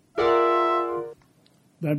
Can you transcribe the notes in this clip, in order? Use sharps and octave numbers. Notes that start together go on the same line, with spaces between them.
F4 G#4 A#4 D5 E5 F#5